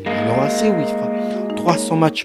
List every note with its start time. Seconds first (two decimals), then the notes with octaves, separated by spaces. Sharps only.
0.06 G#3 A#3